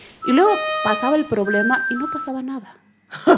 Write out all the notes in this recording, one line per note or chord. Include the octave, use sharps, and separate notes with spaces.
E6
D#5
G6
E6